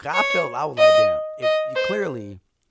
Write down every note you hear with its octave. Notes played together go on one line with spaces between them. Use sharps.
C#5
D#5
D#5
C5